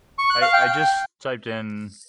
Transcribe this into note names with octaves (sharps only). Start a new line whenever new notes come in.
C#6
F#6
F5
G5
G5